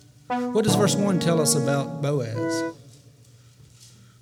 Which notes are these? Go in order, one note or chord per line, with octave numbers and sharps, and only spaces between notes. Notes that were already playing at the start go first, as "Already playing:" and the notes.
B3
A#2 D3 E3 A#3 C#4
E4 B4